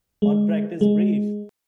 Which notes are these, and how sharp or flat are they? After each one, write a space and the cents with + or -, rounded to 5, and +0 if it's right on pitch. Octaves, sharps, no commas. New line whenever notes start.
G#3 +0
G#3 +0